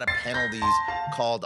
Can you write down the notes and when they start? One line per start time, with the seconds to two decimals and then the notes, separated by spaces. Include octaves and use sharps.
0.07 A6 C7
0.34 G6 A#6
0.62 A5 C6
0.88 F5 A5